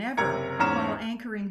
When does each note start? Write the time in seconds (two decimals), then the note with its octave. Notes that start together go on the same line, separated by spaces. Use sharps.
0.17 F#1 C3 A#4 A#5 G#6 C#7
0.59 E2 G#2 C#4 A#5 F6 E7